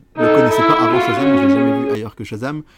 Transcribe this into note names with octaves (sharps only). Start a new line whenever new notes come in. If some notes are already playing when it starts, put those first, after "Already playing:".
D#4 A4
E4
F4 F#4
C#4
G#4